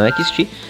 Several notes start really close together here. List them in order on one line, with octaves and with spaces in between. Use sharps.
F6 G6 A5